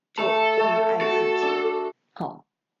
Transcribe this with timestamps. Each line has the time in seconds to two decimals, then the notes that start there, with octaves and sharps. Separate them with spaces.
0.19 A3 A4
0.60 A3
1.01 F#4 A4
1.42 D4